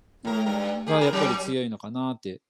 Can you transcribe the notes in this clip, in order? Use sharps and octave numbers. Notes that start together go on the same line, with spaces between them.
A2 A#4
G2 A#4
G4 G#4
C#3 A#4
F#3 C#4